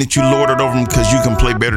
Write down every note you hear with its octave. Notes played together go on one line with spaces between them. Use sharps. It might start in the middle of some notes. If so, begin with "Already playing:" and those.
E4
F#4
E4
F#4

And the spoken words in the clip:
that you lord it over them because you can play better